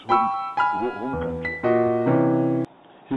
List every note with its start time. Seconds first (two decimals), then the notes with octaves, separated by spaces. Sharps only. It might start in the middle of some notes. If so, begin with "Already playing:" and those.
0.09 G5 B5 C#6 E6
0.57 G#5 B5 F6
1.13 E2
1.45 B6
1.63 A#2 F#4 D#5
2.06 C3 E3 C#4